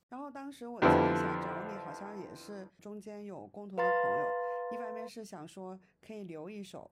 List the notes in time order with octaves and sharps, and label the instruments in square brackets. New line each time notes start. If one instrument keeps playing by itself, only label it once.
[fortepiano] F2 D3 F3 G3 B3 E4
[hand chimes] B4 F5 A#5 C6 A6